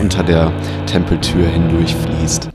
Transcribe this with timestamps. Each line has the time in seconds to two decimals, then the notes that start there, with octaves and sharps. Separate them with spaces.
0.09 F#2 D3
1.21 A#1 D#2 E3